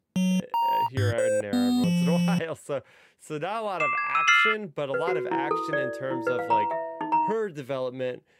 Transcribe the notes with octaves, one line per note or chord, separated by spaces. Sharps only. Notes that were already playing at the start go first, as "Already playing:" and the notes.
F#3
A#5
G#2
C5
B3
F3
D6 C7 E7
G#6
E6 D#7
E6 F6 A6 C7 E7 F#7
B4
F#4
E4
A4
D5
E4
B4
F5
A#5
E5
D#4
A#5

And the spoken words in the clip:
uh, here and there every once in a while. So, so not a lot of action, but a lot of action in terms of like her development